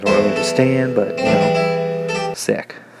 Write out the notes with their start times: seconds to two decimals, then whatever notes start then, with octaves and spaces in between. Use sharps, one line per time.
0.06 E2 E3 A3 C5
0.36 A4
1.18 C4
1.25 E2 E3 G3 D4
1.41 D4
1.55 E4
2.09 A4
2.15 G4